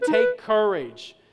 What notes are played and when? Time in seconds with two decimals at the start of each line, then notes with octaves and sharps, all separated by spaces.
0.02 B4
0.07 D#4
0.13 B4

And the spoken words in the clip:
Take courage.